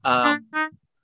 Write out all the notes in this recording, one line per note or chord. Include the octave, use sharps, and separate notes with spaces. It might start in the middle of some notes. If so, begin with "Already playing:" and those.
D4
D#4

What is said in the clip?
um